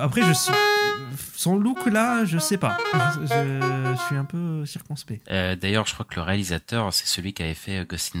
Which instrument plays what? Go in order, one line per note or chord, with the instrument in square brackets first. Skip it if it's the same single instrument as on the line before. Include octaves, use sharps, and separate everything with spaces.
[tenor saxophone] F#4
F#4
G#4
F#4
F4
D#4
F4
A#4
G#4
F#4
F4
A#3
F#4
F#4
F4